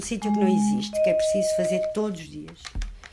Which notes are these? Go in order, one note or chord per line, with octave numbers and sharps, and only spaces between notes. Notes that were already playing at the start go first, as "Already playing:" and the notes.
G#3
D#5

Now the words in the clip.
sítio que não existe, que é preciso fazer todos os dias.